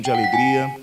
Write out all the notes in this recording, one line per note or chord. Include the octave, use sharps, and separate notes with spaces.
G5
F#5
B6
G#5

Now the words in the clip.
de alegria